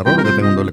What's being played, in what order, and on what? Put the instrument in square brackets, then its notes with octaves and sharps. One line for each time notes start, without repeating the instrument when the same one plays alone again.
[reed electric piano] C2 C3 G3 C4 F4 [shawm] G5
[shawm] A#4
C5
D#5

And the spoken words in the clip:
error o que tenga un doble